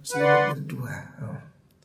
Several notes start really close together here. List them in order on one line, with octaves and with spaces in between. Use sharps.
B4 F#5 D5 C6